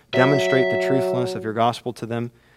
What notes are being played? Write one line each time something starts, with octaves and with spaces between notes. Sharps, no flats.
F#3 E5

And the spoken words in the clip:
demonstrate the truthfulness of your gospel to them,